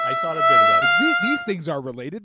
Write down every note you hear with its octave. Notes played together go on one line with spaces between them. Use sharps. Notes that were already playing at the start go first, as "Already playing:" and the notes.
Already playing: E5
E5
F5